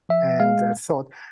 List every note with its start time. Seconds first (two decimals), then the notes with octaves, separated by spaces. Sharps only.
0.09 F3 E5
0.40 G#3 F5